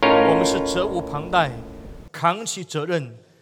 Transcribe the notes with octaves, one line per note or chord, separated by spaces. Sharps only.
A2 C#4 D#4 F4 A#4 C#5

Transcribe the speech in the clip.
我们是责无旁贷，扛起责任，